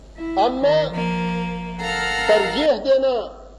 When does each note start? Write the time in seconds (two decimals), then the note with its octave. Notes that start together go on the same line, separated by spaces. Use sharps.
0.17 E4
0.60 D#3
0.90 F3 A#3
1.80 A4 A#4 F5 F#5 A#5 F6